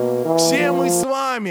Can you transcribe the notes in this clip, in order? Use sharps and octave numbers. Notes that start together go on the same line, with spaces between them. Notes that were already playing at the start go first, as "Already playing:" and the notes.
Already playing: B2 A#3
E3
F3